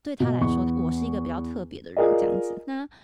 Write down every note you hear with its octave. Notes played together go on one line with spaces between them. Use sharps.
B2
E2 B3 C#6
F4 G#4 A#4 D5 D#5